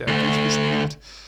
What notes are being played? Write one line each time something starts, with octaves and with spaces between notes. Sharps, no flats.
D2 A3